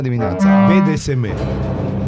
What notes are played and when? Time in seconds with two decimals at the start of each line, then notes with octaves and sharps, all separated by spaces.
0.18 F2
0.28 F#2
0.39 G3